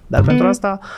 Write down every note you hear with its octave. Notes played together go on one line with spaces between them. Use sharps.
G2
C3
B3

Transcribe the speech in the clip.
Dar pentru asta,